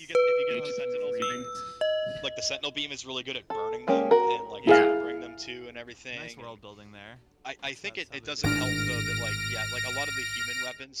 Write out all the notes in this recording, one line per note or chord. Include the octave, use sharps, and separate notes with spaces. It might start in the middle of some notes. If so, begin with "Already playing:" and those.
B4
E6
D#5
A4
G3 G#3 A#3 C#4 G4
F#4 A#4
E4 G#4 F5
G#1 A2 D4 F6 A#6 D7